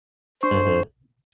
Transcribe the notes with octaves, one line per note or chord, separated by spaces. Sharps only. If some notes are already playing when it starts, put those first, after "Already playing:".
D4 C5 C#6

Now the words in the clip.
Mm-hmm.